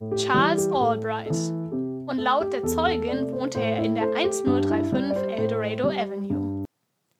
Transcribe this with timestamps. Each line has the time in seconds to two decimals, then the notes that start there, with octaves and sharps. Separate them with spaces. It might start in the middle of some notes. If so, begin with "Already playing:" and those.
Already playing: A2
0.11 G4
0.34 E3 G3
0.57 G4
0.74 G4
0.80 A2 A4
1.26 E3 A3 A4
1.72 C3 G4
2.17 A3 A4
2.40 G4
2.63 E2 A4
2.86 A4
3.09 C3 A3 D5
3.33 C5
3.55 A2 C5
3.78 E4
4.00 A3 C5
4.24 G4
4.46 G2 G4
4.70 E4
4.92 G3 G4
5.10 D5
5.16 C5
5.38 A2 C5
5.84 G3
6.30 G2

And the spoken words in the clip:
Charles Albright und laut der Zeugin wohnte er in der 1035 Eldorado Avenue.